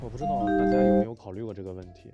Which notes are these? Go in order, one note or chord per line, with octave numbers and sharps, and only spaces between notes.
G3 F5
D#4
G4
G3
C5
G3